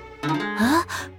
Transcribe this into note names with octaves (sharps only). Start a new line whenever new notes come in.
D3
D#3
F3
G#3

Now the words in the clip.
啊，